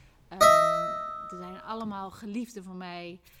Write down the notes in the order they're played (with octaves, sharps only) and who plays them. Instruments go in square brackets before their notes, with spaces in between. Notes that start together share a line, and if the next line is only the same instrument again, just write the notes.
[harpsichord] D#5 E5